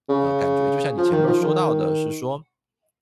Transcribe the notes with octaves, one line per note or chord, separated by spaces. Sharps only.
C#3
F3
D#3
F3
D#3